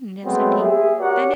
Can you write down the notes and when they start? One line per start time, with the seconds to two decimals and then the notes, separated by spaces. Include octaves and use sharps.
0.24 F#3 G#3 A3 B3 C4
0.59 A#3 G4 G#4 E5
0.98 F#4 G4 A#4 C#5 D5 F#5